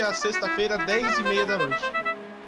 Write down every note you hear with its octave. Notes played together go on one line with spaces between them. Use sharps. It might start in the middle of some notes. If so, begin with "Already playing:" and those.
E5
D5
F#4
E4
E4
F#4
A4
E5
D5
C5
C5
B4
C5
E5
C5
E5
E5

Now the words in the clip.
é a sexta-feira, 10 e meia da noite.